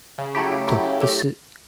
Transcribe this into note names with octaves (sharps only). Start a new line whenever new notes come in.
C#3
F#3 A3 E4 G4
C#3
F#3 A3 E4 G4
C#3
F#3 A3 E4 G4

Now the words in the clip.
トップス